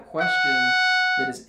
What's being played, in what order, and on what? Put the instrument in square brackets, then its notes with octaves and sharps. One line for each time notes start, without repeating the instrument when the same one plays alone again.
[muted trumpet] F#5